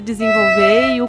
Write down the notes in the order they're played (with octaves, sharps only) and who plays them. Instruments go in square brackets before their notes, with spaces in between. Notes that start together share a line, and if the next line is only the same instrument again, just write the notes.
[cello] E5